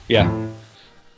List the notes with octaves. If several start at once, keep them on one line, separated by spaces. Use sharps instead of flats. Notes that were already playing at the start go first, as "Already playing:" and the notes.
A2
F2
A2